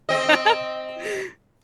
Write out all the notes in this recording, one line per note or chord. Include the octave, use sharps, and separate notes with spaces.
C4 D#5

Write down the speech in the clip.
Boo.